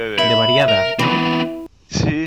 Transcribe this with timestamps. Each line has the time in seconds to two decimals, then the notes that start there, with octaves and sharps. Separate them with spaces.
0.18 E5 B5
0.69 A#4
0.99 E3 B3 C4